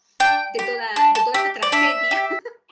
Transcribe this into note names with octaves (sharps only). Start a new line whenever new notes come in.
D4 G5
G4
D4 A5
A5
G4 E5
D5
D4 E5
G4